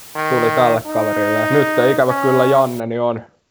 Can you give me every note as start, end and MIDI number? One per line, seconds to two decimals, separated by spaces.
0.16 0.74 51
0.86 1.97 63
2.09 2.59 61